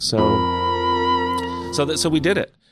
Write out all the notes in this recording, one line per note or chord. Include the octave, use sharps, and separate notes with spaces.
F2 A#4 B5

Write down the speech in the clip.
So, so that so we did it,